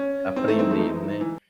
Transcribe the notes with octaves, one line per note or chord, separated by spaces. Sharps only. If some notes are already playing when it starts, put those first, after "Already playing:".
Already playing: C#4
E3 G#3 C4 D#4
A3
C4
A3
E3